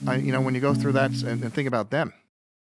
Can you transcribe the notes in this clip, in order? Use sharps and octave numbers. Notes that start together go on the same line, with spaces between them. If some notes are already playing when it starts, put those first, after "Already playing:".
Already playing: C#3 G#3 C#4
B2 A3 C#4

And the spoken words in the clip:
I, you know, when you go through that and, and think about them,